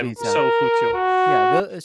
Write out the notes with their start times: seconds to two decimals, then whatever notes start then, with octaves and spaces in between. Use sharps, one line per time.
0.19 A#4
0.94 F#4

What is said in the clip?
we is zo goed, joh. Ja, wil,